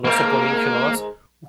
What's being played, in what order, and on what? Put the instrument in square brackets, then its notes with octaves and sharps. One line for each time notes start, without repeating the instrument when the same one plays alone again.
[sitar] G#2 G#3 A#4 [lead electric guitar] A#3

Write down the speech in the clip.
nosso oponente e nós. O